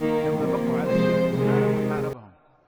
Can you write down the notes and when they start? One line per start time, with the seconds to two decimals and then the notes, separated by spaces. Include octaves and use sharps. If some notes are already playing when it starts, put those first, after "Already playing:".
Already playing: D#3 A#3
0.37 C3 F3 A#3
0.86 C3 F3 G#3 C5
1.35 C3 D#3 G#3